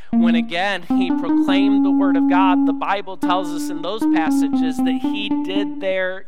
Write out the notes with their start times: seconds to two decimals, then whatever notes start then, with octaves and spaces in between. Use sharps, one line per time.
0.13 A#3
0.90 C4
1.10 D4
1.29 D#4
1.48 C#4
3.23 D4
4.01 D#4
4.27 C#4
4.53 C4
4.79 C4
5.04 D4
5.31 D4
5.56 D4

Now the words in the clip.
when again he proclaimed the word of God, the Bible tells us in those passages that he did there